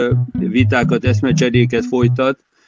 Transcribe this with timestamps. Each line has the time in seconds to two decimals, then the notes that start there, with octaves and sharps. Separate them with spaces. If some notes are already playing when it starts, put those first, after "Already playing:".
0.11 B2
0.35 F#3 B3
0.59 G#2
0.83 D#3 F#3 B3
1.06 G#2
1.30 D#3 F#3 B3
1.54 B2
1.78 B3
2.03 B2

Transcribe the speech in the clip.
vitákat, eszmecseréket folytat.